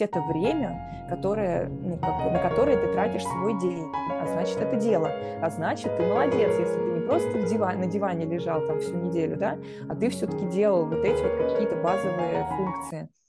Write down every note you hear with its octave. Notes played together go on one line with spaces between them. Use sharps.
C#3 F#5 A#5
F1
F1 F5 G#5
F1
F1
F1
C#3
F1
F1
C#3
F1
D#2
D#2 F#5 A#5
C#3 D#5 F#5
F1 C#5 F5
D#2 A#4 C#5
F#2 A#4 C#5
C#4
F#2 F5 G#5
C#4
B5
C#3 A#5 C#6
C#4
C#4
C#4
C#4 G#5 B5
C#4 C#5 F5
F#2 B4 D#5
F#2 A#4 C#5
C#3 B4 D#5
C#3 A#4
G#3 G#4 B4
G#3 C#5 F5
G#2
G#2
A#3
G#2
G#2 B4 D#5
G#2 G#4 B4
F3 A#4 C#5
G#2 G#4 B4
G#2 A#4 C#5
F3
A#3
A#3
G#2 G#4 B4
G#2
B4
G#2 A#4
G#2 A#4
C#4 G#4
C#4
F#2
C#4
C#3 A#4
C#3 A#4
G#3 G#4
F#2 A#4
C#4
F#2
C#3
G#3
G#3
C#3
F#2
C#4
D#3 G#4
C#4
C#4
A#3
D#2 A#4
D#2 G#4 B4
A#3 A#4 C#5
C#4 B4 D#5
C#4 A#4 C#5
D#3
A#3 C#5 F5
D#3
A#3 F5 G#5
D#2 F#5 A#5
D#3 G#5 B5
C#4 A#5 C#6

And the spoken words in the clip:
это время, которое, ну, как бы, на которое ты тратишь свой день, а значит, это дело. А значит, ты молодец, если ты не просто в диван, на диване лежал там всю неделю, да, а ты все-таки делал вот эти вот какие-то базовые функции.